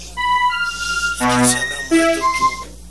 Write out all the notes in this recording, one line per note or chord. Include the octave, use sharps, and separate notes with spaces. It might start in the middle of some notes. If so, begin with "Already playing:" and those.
B5
F6
F6
B2
A#6
E4
C6